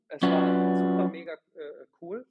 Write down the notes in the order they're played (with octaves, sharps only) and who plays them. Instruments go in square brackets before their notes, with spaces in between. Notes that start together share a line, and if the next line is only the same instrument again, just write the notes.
[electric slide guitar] F#3 C#4 F4 F#4 B4 D5